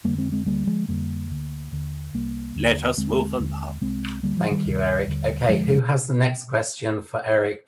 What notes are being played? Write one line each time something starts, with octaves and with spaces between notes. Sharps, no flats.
F2 D3 G3 A#3
G#3 C4
G#3 C4
D2 D3 G3 A#3
F3 G#3
F2 D3 G3 A#3
D2 D3
D#2 D3
C2 C3 G3 A#3
D#2 D3
D#2 D3 G#3 C4
D#2 D3
C2 C3 G#3 C4
D2 D3 G3 A#3
F3 G#3
D#3 G3
D2 C3
D#2 D3
F2 D3 F3 G#3